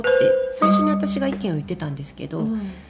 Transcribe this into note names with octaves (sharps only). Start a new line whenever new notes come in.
B4 C5
G3